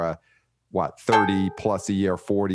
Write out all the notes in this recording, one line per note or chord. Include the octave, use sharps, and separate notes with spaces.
G#4 A4 G5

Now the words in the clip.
a what 30 plus a year, 40